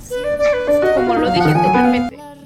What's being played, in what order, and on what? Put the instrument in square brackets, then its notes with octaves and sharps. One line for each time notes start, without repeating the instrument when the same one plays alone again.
[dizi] B4
D5
D5
B4
[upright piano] D4 [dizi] D5
[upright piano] F#4 [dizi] D#5
[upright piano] F#4 [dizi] F5
[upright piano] F4
D#4
[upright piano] F#3 [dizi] F5
[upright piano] F3
[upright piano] D#3 [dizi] F#5
[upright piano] F3 [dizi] G#5
[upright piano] F#3
B3
[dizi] F5